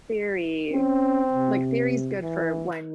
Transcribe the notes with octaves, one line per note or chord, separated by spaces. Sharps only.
C4 C#4
C3
E3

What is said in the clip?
theory, like theory is good for when